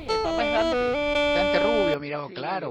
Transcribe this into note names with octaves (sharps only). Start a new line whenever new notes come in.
A4
E4
D4
E4
B3
D4
D4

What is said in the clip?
el papá es Dante. Dante Rubio, mira, claro.